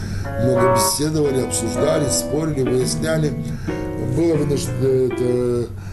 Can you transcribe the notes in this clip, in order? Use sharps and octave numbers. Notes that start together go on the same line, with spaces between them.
C#3
F#3 G3 E4 F#4
E2 B3
C4 D#4 D5 D#5
D4 F#4 G#4 A4 B4 C#5
D#3 E3 A3 A#3 B4
E3 D#4 F#4 A#4 C5 C#5
C#3 F3 C#4
B2 D3 C5
E4 F4 G4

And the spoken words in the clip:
много беседовали, обсуждали, спорили, выясняли. Было видно, что это,